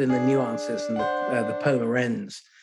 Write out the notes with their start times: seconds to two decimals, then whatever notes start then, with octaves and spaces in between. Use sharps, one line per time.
0.09 D4 G#4
0.96 C5 F#5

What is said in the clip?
in the nuances and the, uh, the polar ends